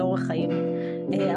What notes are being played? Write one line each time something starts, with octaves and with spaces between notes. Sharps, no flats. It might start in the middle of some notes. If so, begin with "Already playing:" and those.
Already playing: C3 F3 A3
F3 B3 D4 F4 B4
D3 G3 C4 G4 B4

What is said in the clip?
אורח חיים. אה,